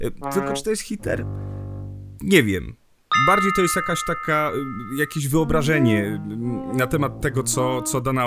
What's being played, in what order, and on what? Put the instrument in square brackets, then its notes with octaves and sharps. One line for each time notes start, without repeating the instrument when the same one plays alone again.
[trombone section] C#3
[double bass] G1
[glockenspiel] D#6 E6 A6 C7 F7
[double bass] A#3
E4
D#3
C4
A1
A#2
D#4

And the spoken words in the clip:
Tylko czy to jest Hitler? Nie wiem. Bardziej to jest jakaś taka, y, jakieś wyobrażenie y, na temat tego, co, co dana